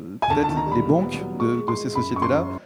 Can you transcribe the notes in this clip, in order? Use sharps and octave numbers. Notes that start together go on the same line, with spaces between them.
G#5
D2 A5
A5
D#3
A#5
G3
B5
A#2
B3
F#3
G#3 C#6
G#3
C6
G#3
F#2 B5
F#2 C#6
C6
F#2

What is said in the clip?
peut-être les banques de, ces sociétés-là